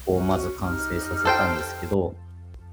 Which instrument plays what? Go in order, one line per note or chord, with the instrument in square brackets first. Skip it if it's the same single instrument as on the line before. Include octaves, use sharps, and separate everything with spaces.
[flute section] C#4 F#4
D#4 G4 F6
[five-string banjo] A4 C5 G5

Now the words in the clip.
こうまず完成させたんですけど、